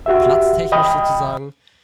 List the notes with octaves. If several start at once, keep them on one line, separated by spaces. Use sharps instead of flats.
F#4 G4 E5
D#5 G5 B5 D#6